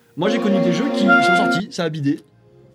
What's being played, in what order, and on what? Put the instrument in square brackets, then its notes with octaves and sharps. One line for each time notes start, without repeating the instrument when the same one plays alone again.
[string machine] A#3 C4 F4 [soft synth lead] C#5
[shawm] F5